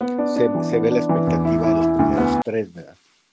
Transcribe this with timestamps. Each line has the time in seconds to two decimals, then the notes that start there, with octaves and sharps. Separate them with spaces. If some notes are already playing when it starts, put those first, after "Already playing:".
0.01 B3
0.18 D4
0.36 D4
0.55 E3
0.73 B3
0.91 D4
1.09 E3
1.27 E2
1.45 E4
1.63 E4
1.81 E4
1.99 D2
2.18 B3